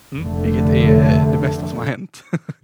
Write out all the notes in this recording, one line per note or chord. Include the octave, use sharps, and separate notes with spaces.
F1 D3 A3